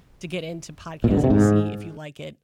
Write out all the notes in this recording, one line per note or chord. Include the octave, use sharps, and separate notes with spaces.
A#2
G2
D3
C3
G#2